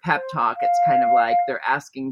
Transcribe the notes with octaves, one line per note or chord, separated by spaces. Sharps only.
C5
F5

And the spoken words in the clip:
pep talk it's kind of like they're asking